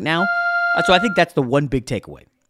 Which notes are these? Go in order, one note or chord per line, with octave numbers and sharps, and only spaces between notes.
F5 F6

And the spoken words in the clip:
now. Uh, so I think that's the one big takeaway